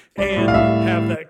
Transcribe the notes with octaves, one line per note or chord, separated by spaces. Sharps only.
G3 D5
A2
F5
A2 E5